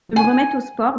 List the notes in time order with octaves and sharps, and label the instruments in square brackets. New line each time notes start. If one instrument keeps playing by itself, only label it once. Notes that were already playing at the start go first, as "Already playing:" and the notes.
[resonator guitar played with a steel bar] G#5